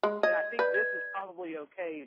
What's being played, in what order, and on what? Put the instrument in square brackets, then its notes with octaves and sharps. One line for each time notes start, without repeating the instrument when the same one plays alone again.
[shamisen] G#3
[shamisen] D#5 [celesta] G#6
[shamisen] B4 [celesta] D5 G6
[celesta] G#6